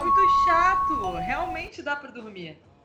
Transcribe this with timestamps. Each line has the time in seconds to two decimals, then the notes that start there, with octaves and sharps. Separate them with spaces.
0.01 C#6
1.04 F#5